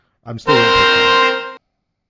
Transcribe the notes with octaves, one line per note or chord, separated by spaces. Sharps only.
C4 A#4 C5